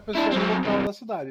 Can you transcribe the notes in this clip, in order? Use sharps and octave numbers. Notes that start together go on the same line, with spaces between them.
D4 E4
F#3 C4
G2 C3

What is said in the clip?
pessoa no local da cidade.